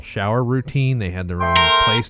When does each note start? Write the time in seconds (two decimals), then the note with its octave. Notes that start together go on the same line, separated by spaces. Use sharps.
1.41 A3 G5 C6
1.57 A#4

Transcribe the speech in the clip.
shower routine. They had their own place